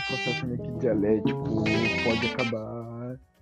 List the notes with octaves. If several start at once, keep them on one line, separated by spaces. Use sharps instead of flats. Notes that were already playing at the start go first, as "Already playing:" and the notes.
Already playing: G4
G3
D#3
E1
G#3
E3
D2
A3
C#3
E1
E3
D#4
G3 E4
D#4
F2
D#4
B3 C#4
A3 D4
C4